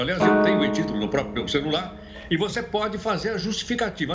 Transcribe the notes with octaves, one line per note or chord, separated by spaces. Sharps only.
G#3 A3 D#4 F#4 F#5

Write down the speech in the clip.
aliás, eu tenho o e-título no próprio celular, e você pode fazer a justificativa.